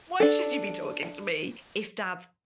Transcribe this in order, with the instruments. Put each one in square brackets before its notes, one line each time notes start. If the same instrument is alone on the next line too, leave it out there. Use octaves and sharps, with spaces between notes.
[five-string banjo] D4 A4